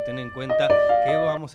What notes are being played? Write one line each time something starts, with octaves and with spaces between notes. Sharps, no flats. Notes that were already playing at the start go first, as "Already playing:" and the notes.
Already playing: D5
D#5
D5
F5
D#5